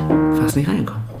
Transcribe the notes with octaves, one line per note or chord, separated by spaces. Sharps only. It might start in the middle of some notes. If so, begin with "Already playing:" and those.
Already playing: D#2
D#3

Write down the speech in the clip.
fast nicht reingekommen.